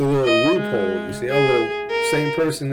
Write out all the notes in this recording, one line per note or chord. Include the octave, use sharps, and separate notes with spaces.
D#5
G#3
G#4
A#4